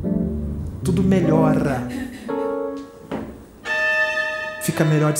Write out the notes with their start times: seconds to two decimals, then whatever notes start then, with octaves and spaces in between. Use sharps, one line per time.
0.03 F3 G3 A3 D4
0.22 D2
0.83 E2 C3
1.21 G#3 C4 C#5 D5
1.59 B3
2.29 C#4 A4 A#4 C#5
3.65 D#5 A5
4.72 E4